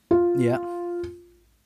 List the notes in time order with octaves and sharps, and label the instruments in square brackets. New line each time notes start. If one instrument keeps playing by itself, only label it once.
[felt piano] F4